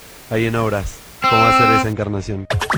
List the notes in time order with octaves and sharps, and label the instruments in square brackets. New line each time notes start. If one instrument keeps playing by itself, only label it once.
[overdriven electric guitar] C4 [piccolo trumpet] E6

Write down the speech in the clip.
ahí en obras cómo va a ser esa encarnación.